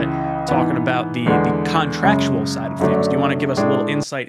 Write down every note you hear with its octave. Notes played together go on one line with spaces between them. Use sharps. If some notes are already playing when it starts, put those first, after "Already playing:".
Already playing: C#2 C#3 E3
G#2 E3 B3
E2 D3 G#3 B3
F#2 C#3 G#3
F#2 D3 F#3 A3 D4
A2 G#3 D4